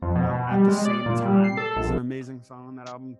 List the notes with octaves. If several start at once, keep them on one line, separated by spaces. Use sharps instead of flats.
F2
B2
B2
G3
G#3
D5
A#2
G3
C7
A4
A#1